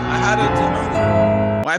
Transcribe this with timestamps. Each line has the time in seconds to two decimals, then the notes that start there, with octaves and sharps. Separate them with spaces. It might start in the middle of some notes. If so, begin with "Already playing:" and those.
Already playing: B1 B2 G#5
0.13 G#5
0.40 F1 F2 D3 F3 G#5
0.95 G#1 G#2 F3 E5